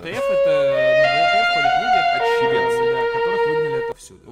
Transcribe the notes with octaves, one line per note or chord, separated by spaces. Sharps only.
C#5
D#5
F5
F#5
F5
A#4
A#4
A#4